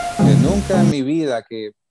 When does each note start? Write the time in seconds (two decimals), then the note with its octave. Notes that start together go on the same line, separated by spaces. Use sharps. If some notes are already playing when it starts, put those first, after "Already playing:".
Already playing: F5
0.19 C#3 F3 G#3
0.46 C#2
0.73 C#3 F3 G#3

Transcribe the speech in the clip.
Eh, nunca en mi vida, que